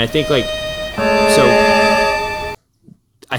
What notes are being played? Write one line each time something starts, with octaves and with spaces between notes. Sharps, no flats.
D#5
G#3 A3 G#4 C#5 D#5 A5 D6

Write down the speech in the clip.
I think like so I